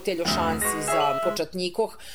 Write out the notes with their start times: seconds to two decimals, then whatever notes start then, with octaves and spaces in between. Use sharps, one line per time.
0.25 F1 D2
0.62 B2 G#3 C#6 A#6
0.88 G#4 C#5 E5
1.00 F#7
1.23 G#3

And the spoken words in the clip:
teljo šansi si za počatnikoh,